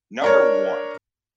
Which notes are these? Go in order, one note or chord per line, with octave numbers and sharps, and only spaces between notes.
D4 A#4 C#5